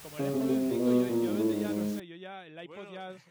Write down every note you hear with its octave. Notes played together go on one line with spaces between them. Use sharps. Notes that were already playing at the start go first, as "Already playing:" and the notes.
C#3
C3
C3
A#2
B2
A#2
G#2
A2
G#2
G#2